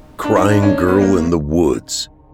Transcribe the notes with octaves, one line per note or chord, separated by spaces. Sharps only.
D4
D#4
D4
C#4
B3
A#3